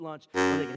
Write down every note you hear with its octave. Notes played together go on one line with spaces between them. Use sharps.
F#2